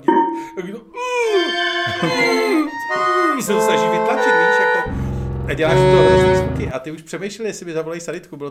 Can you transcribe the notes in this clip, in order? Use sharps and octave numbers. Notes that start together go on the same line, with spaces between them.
E4
F4 G6 A6 C#7
C4 F4 A5 B6 C7
A#5
F#4 D#5 C6
A3 C5
A4 B4 G5 A#5
F1 C2
B1 C#3 E3 F#3
A1 D#2 C3